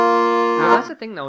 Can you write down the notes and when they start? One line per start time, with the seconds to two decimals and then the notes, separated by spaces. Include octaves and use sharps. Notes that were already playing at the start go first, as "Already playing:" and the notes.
Already playing: A#3 F4
0.70 A#4